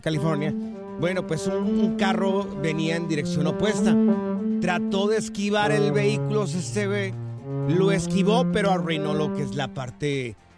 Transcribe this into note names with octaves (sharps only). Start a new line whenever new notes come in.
G3
A3
G3
G3
A3
A3
G3
G3
G3
F3
G3
A3
G3
A3
A3
D3
C#3
A#2
C#3
E3
F3
F3
G3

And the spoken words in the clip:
California, bueno, pues un, un carro venía en dirección opuesta. Trató de esquivar el vehículo, se ve, lo esquivó, pero arruinó lo que es la parte,